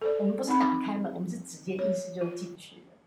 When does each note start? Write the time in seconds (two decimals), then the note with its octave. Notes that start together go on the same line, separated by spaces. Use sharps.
0.02 A4 C5 D5
0.47 C4 D#4 F#5 B5
1.79 C#5
2.21 F4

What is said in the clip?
我们不是打开门，我们是直接意识就进去了。